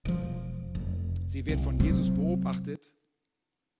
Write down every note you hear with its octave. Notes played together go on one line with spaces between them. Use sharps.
E1 F3
F1
C2
C3 F#3